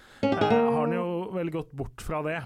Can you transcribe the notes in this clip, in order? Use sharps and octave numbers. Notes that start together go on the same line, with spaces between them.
C#4
G4
G#4
A#3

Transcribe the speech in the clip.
har han jo vel gått bort fra det.